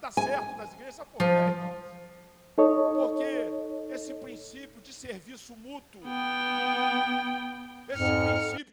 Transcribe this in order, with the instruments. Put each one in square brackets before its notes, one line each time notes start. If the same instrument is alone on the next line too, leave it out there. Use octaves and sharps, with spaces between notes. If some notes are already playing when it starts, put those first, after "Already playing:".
[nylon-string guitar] G#5
F3
[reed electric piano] D#4 A4 C#5 D#5
[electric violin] B3 G5
[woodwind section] F2 G#2 [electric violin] F6 C#7